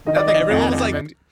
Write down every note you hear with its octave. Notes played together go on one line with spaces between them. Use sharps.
D#3 D#5
D5
D#5
F2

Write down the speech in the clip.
nothing. Everyone was like, happened.